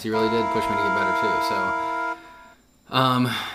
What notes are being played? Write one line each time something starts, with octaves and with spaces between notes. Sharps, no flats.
E4 A#4 F5